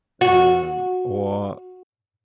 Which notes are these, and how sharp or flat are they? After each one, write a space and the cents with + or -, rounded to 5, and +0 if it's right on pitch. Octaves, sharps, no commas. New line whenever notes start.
F#4 -15